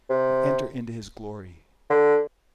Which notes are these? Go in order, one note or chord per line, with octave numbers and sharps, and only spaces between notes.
C3
D3